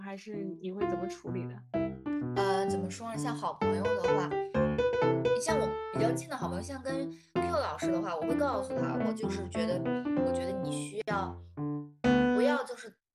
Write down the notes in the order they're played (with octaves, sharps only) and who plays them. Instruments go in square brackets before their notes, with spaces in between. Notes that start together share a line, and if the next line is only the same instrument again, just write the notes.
[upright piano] E3
C2 F4
B2
C2 E4
D4
B2
G4
G2
D3
G2 A4
B4
B4
D3 A4
G4
D2 C5
B4
B4
C3 E3 A4
B4
D2 A4
C3 E3
F2
E3
F2 F4
E3 E4
E4
F2 D4
C4
C4
C3 E3 B3
B3
A3
F2 G3
A3
C3 E3
B3
D4
F2 C4
D3
F2
D3
D2 B3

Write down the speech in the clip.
还是你会怎么处理呢？嗯，怎么说呢？像好朋友的话。你像我比较近的好朋友，像跟 Q 老师的话，我会告诉他，我就是觉得，我觉得你需要不要就是